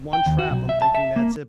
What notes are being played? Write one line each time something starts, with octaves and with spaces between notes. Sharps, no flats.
G5
D#2
F#4
B1
E5
A5
E5
A#3